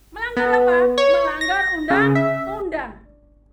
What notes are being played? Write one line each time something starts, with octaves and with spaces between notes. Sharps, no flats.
B3
C#5
A#6
C#3
E5